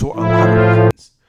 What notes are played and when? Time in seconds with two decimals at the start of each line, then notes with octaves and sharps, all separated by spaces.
0.15 A2 F3 E4
0.45 F4